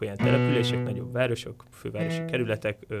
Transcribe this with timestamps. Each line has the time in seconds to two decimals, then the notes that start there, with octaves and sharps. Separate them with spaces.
0.19 B2
1.98 E3